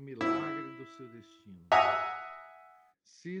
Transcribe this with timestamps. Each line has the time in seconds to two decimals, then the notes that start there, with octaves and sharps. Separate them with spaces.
0.21 E4
1.72 E5 F#5 G#5 A#5 D#6